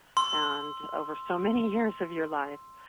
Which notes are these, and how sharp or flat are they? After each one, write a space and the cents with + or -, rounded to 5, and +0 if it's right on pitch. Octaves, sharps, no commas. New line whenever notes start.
C6 +0 E6 +15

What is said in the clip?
and over so many years of your life.